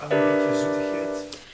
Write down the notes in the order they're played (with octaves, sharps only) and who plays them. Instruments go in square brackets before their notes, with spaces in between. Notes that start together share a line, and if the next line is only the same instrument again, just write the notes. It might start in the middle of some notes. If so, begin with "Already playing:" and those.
[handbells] D4 G4 A#4 B4 D5 E5